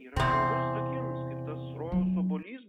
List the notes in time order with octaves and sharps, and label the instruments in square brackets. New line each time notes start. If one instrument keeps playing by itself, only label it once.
[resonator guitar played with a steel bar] E2 C4 [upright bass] C3
[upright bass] F#3